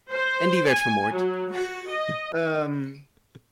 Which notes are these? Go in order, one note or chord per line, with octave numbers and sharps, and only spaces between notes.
C5
G#5
F#3
F#4
D#5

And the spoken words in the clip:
En die werd vermoord. Ehm,